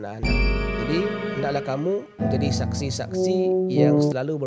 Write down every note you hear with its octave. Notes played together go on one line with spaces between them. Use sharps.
G1 C3 F#3 G#3 A#3 D7 E7
F2 A2 B3
F#3
D3